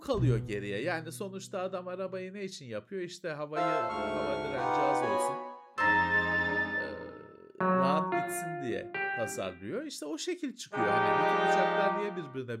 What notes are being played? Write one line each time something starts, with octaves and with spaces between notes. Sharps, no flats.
B2 G3
F4 A4 C5 E5 F5 E6
D2 G#2 A3 C#6 F6
D#4 F4 G4 B4 F#5
B3 F#4 C#5 G#5 B5
F2 G#3 D#4 C5 A#5 E6 A6
F#3
F4
G4
F3 G3 G#3 D#4 G4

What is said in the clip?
kalıyor geriye. Yani sonuçta adam arabayı ne için yapıyor? İşte havayı hava direnci az olsun. Ee, rahat gitsin diye tasarlıyor. İşte o şekil çıkıyor. Hani bütün uçaklar niye birbirine